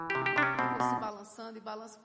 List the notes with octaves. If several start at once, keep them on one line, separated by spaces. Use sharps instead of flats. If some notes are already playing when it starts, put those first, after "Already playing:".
Already playing: E3
G4
C3
G4
C3 D4
C#4
B2 C4
B2